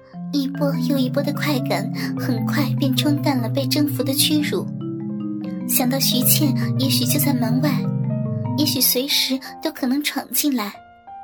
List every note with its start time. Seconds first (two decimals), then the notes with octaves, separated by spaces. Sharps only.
0.13 F3
0.34 C#4
0.55 E3
0.74 B3
0.96 C#3
1.15 G3
1.35 C#3
1.55 C#4
1.76 F3
1.97 C4
2.17 B2
2.38 A3
2.57 C3
2.78 B3
2.97 B2
3.18 C4
3.38 B2
3.58 C4
3.79 A#2
3.99 D4
4.19 F3
4.40 G#3
4.59 C#3
4.81 E4
5.00 G#3
5.20 D#4
5.41 F#3
5.61 B3
5.82 D#3
6.02 G#3
6.22 C3
6.43 A#3
6.62 A#2
6.83 B3
7.03 D3
7.24 B3
7.44 D#3
7.65 G3
7.84 C3
8.04 A3
8.26 A2
8.46 B3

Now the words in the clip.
一波又一波的快感很快便冲淡了被征服的屈辱。想到徐倩也许就在门外，也许随时都可能闯进来，